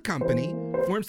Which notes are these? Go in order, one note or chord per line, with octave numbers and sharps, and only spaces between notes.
E3 C5
A#3
C5